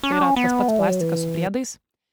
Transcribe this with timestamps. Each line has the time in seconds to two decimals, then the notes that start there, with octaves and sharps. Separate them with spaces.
0.03 C#4
0.12 D4
0.22 C#4
0.36 B3
0.68 A3
0.79 G3
0.89 F#3
1.01 E3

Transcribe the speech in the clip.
tai yra tas pats plastikas su priedais,